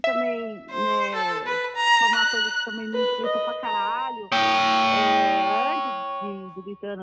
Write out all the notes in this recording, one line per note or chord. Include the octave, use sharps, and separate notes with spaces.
E5
C5
A4
B4
A#5
F#6
B4
D#5
A#5
C#5 G5